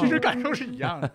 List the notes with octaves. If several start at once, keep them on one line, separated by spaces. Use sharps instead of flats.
B3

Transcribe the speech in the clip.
其实感受是一样的。